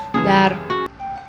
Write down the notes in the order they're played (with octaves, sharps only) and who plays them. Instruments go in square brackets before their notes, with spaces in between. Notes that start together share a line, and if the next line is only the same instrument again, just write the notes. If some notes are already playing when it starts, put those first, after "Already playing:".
[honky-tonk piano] F#2 C#3 E3 [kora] G#4
[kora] F#4